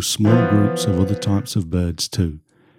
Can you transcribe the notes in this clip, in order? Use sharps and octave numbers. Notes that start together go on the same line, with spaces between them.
E3 F3 B3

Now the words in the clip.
small groups of other types of birds too.